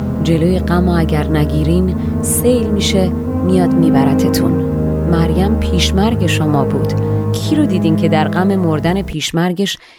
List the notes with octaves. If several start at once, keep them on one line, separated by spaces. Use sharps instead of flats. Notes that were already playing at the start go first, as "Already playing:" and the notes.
Already playing: F#1 E2 C3 E3 G#3
D#2 C#3 G#3
F#1 E2 D#3 A3
F#2 D#3 G#3 C4
D#2 D#3 G#3
A1 G#2 D#3 A3
G#2 E3 G#3
C2